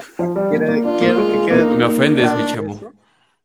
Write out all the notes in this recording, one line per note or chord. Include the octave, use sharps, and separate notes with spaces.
F3
G3
A#3
A#3
D4 F4
A#3
G#3
G#3
A#3 D#4
D4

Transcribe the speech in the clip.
quiero que quede Me ofendes, mi chemo.